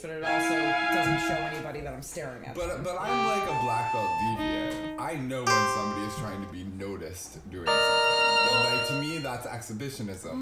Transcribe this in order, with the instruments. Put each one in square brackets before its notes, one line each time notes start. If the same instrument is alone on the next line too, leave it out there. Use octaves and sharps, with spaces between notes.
[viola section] E4 F5 G#5
[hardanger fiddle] G4
A5
D#4
[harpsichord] G4 C5
[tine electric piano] A#4 D5 D#5 [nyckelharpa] A#5 [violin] F6